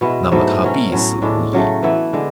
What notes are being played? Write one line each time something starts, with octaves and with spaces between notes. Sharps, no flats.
B2 G#3 B3 E4
G#2 F#3 A3 E4
B2 F#3 C#4
A2 F#3 C#4
A2 G#3 D4
C#3 F#3 A3
E3 B3 E4
D3 G#3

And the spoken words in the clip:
那么他必死无疑。